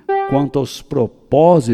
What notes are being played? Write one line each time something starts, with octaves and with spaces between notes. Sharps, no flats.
G4